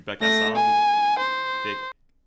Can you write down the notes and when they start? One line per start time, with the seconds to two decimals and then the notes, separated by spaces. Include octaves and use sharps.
0.21 A3 A#6
0.55 G#5
1.19 C5